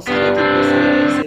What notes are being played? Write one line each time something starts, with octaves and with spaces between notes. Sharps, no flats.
G2 B3 F4
C4 D4